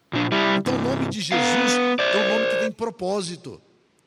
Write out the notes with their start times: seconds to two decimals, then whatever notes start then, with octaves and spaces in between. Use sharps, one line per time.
0.13 A#2 D4
0.32 G3 E4
0.66 C2 G2
1.32 B3 F5
1.99 C5 D5